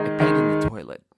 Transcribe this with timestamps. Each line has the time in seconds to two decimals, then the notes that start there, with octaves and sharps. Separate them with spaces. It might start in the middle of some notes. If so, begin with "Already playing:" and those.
Already playing: D#3 G#3 D#4
0.20 D#3 G#3 D#4